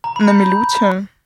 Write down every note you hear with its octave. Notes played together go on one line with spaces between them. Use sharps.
A#5
B5
G6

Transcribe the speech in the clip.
на Милюте.